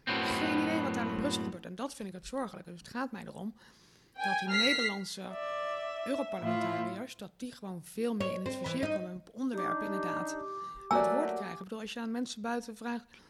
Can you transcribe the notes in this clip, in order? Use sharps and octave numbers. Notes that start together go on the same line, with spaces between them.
F#2 A2 F3 F#3 B3 C4
G5 G#5
F6 B6 C7
D5 E5
A2 E4 F4
C#5
C4
E3
D#4
D4 D#4 G4 D6
F#3 A3 A#3 F#4 D5 G#5 A#5 E6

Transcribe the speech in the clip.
Geen idee wat daar in Brussel gebeurt. En dat vind ik het zorgelijke. Dus het gaat mij erom dat die Nederlandse Europarlementariërs, dat die gewoon veel meer in het vizier komen en op onderwerpen inderdaad het woord krijgen. Ik bedoel, als je aan mensen buiten vraagt,